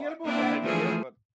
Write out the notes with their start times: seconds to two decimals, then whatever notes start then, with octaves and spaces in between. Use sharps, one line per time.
0.25 A#3 C4 D4 E4
0.63 E3 F3 A3 G#4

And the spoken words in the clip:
hear about oh, that? I did you? hear about.